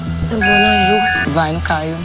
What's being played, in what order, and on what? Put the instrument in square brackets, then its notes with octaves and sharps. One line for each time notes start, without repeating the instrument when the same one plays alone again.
[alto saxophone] F#5 [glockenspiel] G#6 D#7 F7
[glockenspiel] F#6 G#6 A6